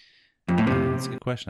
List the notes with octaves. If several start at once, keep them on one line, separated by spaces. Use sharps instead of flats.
F2
A2
C3